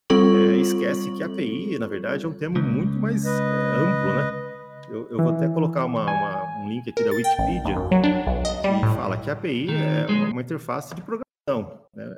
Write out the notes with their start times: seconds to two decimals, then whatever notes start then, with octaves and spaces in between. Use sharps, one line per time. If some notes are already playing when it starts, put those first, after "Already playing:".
0.10 G3 C4 F4 A4 C#6 F#7
2.56 C#2
3.25 B4 D#5
5.19 E3
6.08 G#5
6.97 A#4
7.12 A6
7.24 G5
7.38 A1
7.65 D#2
7.76 F#2
7.91 F#3
8.04 D4
8.27 B1
8.45 D#5
8.64 G3
8.83 A2
9.69 D#3
10.09 G#3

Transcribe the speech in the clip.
né? esquece que API, na verdade, é um termo muito mais é, amplo, né? Eu, eu, vou até colocar uma, uma, um link aqui da Wikipedia que fala que a API é uma interface de programação, né?